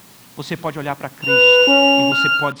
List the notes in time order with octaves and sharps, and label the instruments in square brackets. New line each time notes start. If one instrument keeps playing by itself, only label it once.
[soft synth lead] B4 [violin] F7
[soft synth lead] C#4
F6